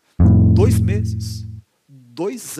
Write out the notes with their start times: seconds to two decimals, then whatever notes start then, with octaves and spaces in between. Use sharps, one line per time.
0.20 F2 A2